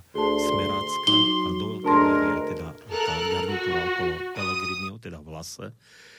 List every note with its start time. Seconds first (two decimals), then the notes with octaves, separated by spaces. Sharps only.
0.15 D2 G#4 A5 C6
1.07 F#3 D#4 G7
1.84 D2 G#3 D4 A#4 A5 C6
2.91 A4 A#4 F6 F#6
3.48 F#4
4.37 D#6